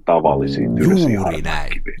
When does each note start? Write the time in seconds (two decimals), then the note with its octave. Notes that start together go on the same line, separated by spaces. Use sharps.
0.24 C#2
0.55 A#1